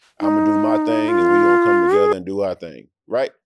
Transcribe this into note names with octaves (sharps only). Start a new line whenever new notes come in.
D#4
F4
G#4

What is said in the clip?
I'm gonna do my thing, and we mm-hmm. gonna come together and do our thing, right?